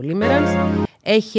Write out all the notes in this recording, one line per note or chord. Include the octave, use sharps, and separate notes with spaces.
F#2 F3 G#3 D#4 C#5 F5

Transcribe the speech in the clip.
λίμερανς, έχει